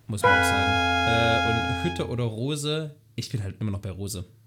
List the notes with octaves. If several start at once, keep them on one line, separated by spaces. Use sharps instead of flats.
F2 B4 F5 G#5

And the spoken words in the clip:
muss man auch sagen. Äh, und Hütte oder Rose, ich bin halt immer noch bei Rose.